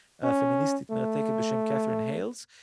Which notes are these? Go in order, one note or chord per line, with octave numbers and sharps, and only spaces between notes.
C#4
A3